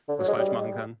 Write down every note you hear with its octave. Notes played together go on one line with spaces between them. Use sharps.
D3
F#3
G#3
G3